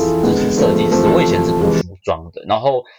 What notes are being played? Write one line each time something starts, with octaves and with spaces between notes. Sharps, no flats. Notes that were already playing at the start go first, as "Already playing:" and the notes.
Already playing: F2 E3 E4 F4 G#4 A4
F2 D3 G#3 B3
F3 A3
F2 C3 E3 F3 A3
C3 E3 G#3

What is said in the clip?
就是设计师。我以前是读服装的，然后